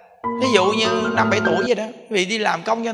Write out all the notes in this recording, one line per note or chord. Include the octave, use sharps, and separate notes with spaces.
A#3 B5
A2 C6
F#3
C6
C#6
A#3
F#3 D#6
A#3
F6
A2
A2 F6
F#3 G6